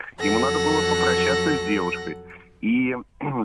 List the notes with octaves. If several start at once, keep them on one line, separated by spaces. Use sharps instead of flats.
F2 F#3 A4 F#5 A#6